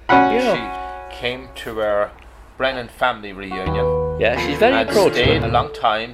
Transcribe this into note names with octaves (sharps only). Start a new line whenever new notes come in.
C#4 F#4 F#5 B5
F#4
D#2 B4 G5
A#2 F3 B3 A4 G#5
A#2 D#3 C#4
C#2 G#2 B2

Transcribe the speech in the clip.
You know, She came to our Brennan family reunion yeah, she's very and approachable. stayed a long time.